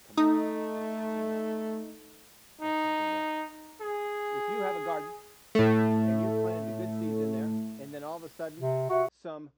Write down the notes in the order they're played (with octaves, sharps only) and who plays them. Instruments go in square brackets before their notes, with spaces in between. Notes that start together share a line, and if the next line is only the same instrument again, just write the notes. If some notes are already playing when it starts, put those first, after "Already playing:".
[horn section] A3 [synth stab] D#4
[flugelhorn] D#4
G#4
[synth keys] A2 A3
[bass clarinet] C3
[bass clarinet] F#4 [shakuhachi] E5